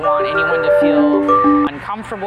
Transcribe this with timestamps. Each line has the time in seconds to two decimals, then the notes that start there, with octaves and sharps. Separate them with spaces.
0.03 D5 D6
0.20 G4
0.34 G4 F6
0.51 B4
0.67 D5
0.82 D4
0.97 D4
1.13 G4
1.28 B4 D6
1.44 D4